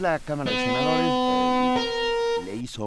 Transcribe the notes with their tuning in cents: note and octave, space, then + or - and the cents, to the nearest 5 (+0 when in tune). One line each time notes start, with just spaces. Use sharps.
B3 +40
A#4 +0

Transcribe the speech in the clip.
la Cámara de Senadores eh, le hizo